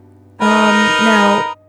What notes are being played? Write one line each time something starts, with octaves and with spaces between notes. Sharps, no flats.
D#4 A#4 B4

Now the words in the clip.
Um. Now,